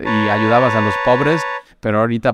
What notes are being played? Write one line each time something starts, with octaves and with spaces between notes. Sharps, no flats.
B4 C#5 A5 A#5